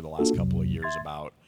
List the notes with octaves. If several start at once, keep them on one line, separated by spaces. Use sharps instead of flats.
A#3 D4 F4 F#4 A4
C2 F2 C3 F#3
E5 C6 G#6 A6